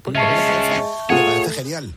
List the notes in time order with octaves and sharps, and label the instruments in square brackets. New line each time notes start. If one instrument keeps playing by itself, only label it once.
[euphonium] G#3 [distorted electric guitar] C#4 F4 [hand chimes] E5 A5 C#6
[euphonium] A3 [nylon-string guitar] F4 G#4 F#5 [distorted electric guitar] C#5